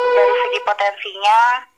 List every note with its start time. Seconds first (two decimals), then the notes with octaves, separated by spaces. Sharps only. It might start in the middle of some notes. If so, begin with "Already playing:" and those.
Already playing: B4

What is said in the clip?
dari segi potensinya